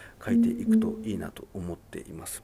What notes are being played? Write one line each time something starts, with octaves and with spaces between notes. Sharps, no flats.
A#3
A3